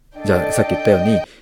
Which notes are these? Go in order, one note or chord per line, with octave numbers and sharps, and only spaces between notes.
D4 A4 D#5 G5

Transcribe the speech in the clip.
じゃあ、さっき言ったように、